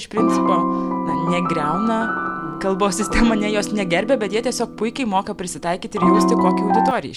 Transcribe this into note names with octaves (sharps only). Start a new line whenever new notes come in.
F#3 C4 E4 D6
C6
B5
C6
B5
B5
D6
E6
E6
D6
E6
F#6
E6
D6
E6
E6
E3 B3 D4 D6
D6
F#3 C4 E4 C6
B5
G5
A5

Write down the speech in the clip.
iš principo na, negreuna Mm. kalbos sistema ne jos negerbė, bet jie tiesiog puikiai moka prisitaikyti ir jausti, kokią auditoriją